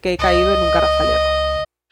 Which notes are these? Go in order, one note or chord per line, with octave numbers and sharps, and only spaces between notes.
C#2 D#5